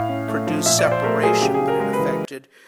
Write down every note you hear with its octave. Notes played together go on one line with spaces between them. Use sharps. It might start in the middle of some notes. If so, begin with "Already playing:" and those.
Already playing: A2 F5
C#4
A3
F3
A#2 E5
D5
A#2
C5
A3 A#4
F#3 G#4
C#3 G4
G#4
C#3
A#4
G#3 A#4
B4
E3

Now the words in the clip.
produce separation, but it affected